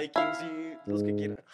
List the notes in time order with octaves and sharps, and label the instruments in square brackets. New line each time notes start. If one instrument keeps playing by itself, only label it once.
[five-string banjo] E4 F5
[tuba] G#2